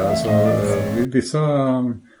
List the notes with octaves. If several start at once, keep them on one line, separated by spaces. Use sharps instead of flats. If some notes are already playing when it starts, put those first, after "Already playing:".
Already playing: E3 C4 F5
A3 E5
A2 D#5
E3 D5
G#3
C#5
C4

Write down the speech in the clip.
Alltså, uh, vissa